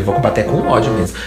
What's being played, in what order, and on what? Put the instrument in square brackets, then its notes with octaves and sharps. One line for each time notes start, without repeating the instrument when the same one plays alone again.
[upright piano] F4
F4
[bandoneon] A#2 [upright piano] F3
[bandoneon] C3
[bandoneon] C#3 [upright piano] F4
[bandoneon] A#2
A2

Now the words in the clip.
Eu vou combater com ódio mesmo.